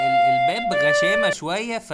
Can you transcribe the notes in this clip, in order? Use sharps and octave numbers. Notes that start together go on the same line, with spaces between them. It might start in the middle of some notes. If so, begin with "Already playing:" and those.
Already playing: F5
D5